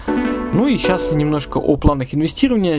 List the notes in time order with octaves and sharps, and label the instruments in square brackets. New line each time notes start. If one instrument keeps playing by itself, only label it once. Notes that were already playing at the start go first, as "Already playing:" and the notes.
[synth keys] A3 [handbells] D4 F#4 B4
[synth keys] B3
A3
[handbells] D4 F#4 B4